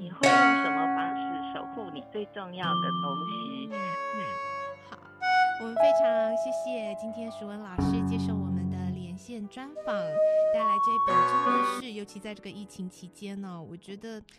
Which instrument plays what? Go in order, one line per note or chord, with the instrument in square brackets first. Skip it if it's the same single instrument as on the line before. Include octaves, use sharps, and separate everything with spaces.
[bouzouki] C#4 F#5
[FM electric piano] D#3 F3 C4 [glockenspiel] D6 G7
[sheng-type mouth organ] C#5
F#5
[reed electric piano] E5 G#5
[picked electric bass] F#2 C#3
[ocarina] D#5
C#6
[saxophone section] B2 C5 C#5
G3 B3